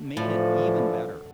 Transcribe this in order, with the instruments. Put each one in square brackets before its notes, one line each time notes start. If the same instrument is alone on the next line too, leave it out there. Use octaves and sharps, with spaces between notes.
[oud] A2 [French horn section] D3 E3 F3